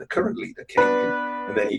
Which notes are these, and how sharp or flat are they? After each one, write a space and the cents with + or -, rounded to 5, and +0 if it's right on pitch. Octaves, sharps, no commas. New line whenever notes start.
B3 +0 D4 +0 B4 -10